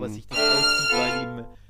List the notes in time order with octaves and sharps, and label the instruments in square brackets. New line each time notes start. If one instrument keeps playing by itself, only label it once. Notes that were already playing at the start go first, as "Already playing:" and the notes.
[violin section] A3 D4 G4 F6
B3 F4 A4